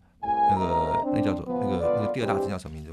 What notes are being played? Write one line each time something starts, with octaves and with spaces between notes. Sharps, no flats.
C2 A2 G#5
D#2 A3 C4 A#4 D#5 A#5
C4 D4
F3 B3
A#2 D3 B3 F4 B4 D5
E3 G3 G#3 C4 D4 G4